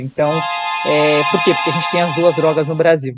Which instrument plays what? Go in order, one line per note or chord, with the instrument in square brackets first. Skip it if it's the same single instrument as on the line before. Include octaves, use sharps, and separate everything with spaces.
[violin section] F5 G#5 A5 C6 D#6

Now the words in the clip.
Então, É, por quê? Porque a gente tem as duas drogas no Brasil.